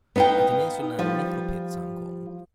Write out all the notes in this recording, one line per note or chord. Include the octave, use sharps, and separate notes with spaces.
B3 D#4 E5 F5 G5
F3 G3